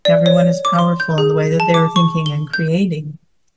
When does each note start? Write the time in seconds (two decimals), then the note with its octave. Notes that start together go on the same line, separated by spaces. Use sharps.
0.05 D5
0.26 C#5
0.65 D6
0.79 C6
1.00 G6
1.18 G#4
1.60 A5
1.74 D6
1.96 C#6
2.26 G7
2.53 G6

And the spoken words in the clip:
Everyone is powerful in the way that they are thinking and creating.